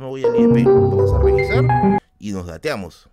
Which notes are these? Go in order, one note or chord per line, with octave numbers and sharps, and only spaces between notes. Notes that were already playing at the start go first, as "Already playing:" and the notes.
A#4
A#3
C3
G4
G2
B4
C#2
G4
C7
B2
G#5
G3